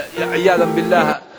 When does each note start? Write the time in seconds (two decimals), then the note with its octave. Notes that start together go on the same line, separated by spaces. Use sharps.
0.16 F3 A#4
0.57 A3 G4
0.97 A3 C5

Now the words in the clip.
عياذا بالله